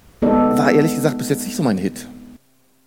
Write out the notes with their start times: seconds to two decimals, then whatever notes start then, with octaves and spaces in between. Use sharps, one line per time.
0.22 G#3 B3 D#4 A4 D5 D#5